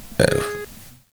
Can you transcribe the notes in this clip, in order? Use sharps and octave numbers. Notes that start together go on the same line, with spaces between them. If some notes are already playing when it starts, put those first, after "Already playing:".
G#4